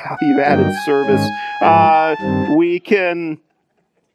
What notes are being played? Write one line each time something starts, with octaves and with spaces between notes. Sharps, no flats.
F#5
G2 D3 F#3 A#3 D#4 G5
G#5
G#2 D#3 G#3 C#4
G#2 F3 G#3 A5
A5
G2 D#3 G3 C4